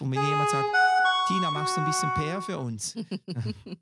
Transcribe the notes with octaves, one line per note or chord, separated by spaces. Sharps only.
G#4
F#5
C#6
F#4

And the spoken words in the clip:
Und wenn jemand sagt, Tina, machst du ein bisschen PR für uns?